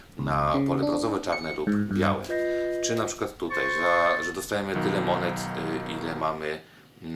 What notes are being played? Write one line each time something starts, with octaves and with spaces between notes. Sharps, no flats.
C#2
C#3
D4
C#7
G#2
G2
F4 B4 D#5 G6 A#6 C7
C5 C#6 A6
B1 D#3 F#3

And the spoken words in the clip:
na pole brązowe, czarne lub białe czy na przykład tutaj, za, że dostajemy tyle monet, y, ile mamy,